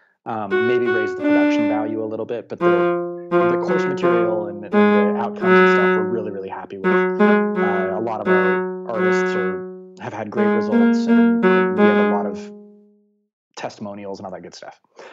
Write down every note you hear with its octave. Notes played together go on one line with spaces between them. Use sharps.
F#4
F#4
D4
F3
F3
F#3
F3
G#3
F#3
F#3
G#3
F#3
F#3
F#3
G#3
A#3
A#3
F#3
G#3